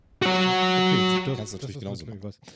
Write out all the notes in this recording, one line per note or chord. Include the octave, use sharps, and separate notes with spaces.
F#4 C#5